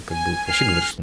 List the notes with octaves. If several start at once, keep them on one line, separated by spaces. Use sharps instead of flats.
G#5
G#5 F6 C7